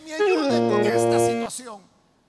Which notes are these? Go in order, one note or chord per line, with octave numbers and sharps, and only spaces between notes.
G#4
F#4
D#4
C#4
A#2 A#3
G#3
G#3
A#2 A#3